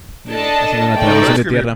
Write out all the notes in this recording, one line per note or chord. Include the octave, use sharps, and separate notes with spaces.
D4 A4 D#5 A5
A3 D#4 A4 D5 G5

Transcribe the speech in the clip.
Digo, haciendo la transmisión es de que tierra.